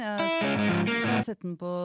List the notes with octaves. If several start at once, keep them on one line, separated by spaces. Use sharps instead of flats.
E4
G#3 C#4
G#2 G#3
G#2 F3
A#3
A2 B3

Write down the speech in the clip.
Jeg kan sette den på